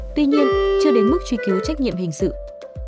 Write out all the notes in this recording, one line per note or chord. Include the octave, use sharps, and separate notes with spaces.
A4
G4
B4
A4